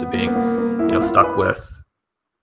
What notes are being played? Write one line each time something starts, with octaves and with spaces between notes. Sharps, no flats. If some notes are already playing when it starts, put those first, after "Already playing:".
Already playing: B3
A#3
B3
A#3
A#3
E4
E4
F4
B4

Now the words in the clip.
to being, you know, stuck with